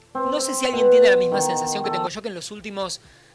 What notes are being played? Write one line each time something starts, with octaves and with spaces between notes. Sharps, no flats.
C4
B2
D#3
A4